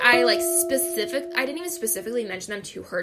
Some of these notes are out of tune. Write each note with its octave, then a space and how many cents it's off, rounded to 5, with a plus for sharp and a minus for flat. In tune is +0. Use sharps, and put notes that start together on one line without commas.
F4 +0 E5 +0